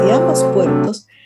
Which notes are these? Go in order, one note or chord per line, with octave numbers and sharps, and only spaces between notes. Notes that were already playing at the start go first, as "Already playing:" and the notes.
Already playing: C3 F#3 A3 C4
C3 F#3 A3 D4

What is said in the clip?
Y ambos puertos